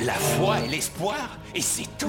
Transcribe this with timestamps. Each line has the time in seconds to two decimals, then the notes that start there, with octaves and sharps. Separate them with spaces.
0.17 G3
0.20 D3
0.24 G#3
0.27 A#2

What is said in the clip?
La foi et l'espoir, et c'est tout.